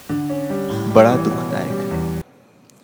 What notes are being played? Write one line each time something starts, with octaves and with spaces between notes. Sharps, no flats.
D3
C#4
G3
A2
G3
E3
B2
C#4
G3
E2